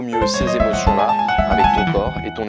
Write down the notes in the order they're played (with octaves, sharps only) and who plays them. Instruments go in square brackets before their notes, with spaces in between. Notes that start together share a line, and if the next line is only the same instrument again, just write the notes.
[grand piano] A4
[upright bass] G#3 [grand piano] C5
[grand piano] C#5
[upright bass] F#3
[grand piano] D#5
[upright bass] G#3 [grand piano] E5
[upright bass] F#3 [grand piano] F#5
[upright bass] G#3 [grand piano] A5
[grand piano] G#5
A5
G#5
F#5
[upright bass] G#3 [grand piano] E5
[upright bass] A3 [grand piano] F#5
[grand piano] A5
[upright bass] G#3 [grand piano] G#5
[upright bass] F#3 [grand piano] F#5
[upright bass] E3
D#3
D#3
E2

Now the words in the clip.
mieux ces émotions-là avec ton corps et ton